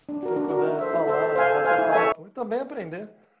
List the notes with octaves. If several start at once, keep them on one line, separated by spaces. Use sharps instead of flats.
D4
F#4 A#4
D4
F#4 A#4
E4
A4 C5 E5
E4
A4 C5 E5
A4
C5 F5 G#5
A4
C5 F5 G#5
E4
A4 C#5 E5 G#5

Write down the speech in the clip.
Que eu puder falar, bater papo e também aprender.